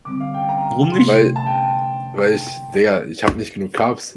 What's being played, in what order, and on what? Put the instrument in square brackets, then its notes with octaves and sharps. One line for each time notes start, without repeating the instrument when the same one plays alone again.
[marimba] D3 G3 C4 [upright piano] D6
[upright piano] F5
G5
A#5
[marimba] C3 F3 A3 [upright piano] C6
[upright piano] A5
G5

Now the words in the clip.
Warum nicht? weil, weil ich, Digga, ich habe nicht genug Carbs.